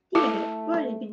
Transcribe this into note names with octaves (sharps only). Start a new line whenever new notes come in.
A3 E4 A4